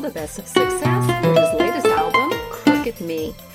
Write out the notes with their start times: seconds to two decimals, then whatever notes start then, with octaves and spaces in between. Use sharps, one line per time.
0.56 F#4
0.85 B2
1.09 F4
1.23 E3
1.36 E5
1.60 F4
1.85 A4
1.97 G5
2.14 C6
2.31 A#4
2.67 D4